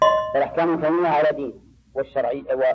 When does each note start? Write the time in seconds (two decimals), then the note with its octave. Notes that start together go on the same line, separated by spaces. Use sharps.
0.02 D#5 C6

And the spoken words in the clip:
الأحكام الكونية على دين والشرعية